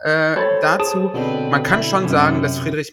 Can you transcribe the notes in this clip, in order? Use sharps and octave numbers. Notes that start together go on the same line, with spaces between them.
A4 C5 C#5 B5 A6
G#4 A5 D#6
B2 D3 C4 D4 B4
E4
F#2 C3